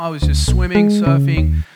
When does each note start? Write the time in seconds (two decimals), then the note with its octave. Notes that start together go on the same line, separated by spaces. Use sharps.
0.22 D2
0.48 B1
0.75 G#3
1.06 C#3
1.37 D#2